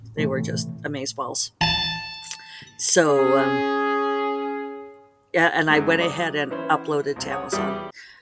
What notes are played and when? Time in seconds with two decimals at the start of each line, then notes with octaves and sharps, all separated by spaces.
0.17 A2 C3 E3 A3
1.61 A5
3.08 C#4 G#4
5.70 F#2 B2 D#3 G#3
6.00 F#3 D5 D#6
6.50 E3 C#4 E4 C5
7.16 C2 C3
7.30 C#5 F#5 D#6
7.52 E2 G3 E4 G4 D#6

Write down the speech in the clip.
they were just amazeballs. So, um, yeah, and I went ahead and uploaded to Amazon.